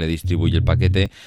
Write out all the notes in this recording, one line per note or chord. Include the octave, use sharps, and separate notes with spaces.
F#2
F2 B2 G3
F#2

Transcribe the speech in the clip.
le distribuye el paquete